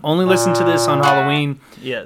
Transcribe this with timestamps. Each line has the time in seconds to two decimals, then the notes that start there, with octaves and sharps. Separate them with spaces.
0.25 A#2
1.03 A3 F4 F#4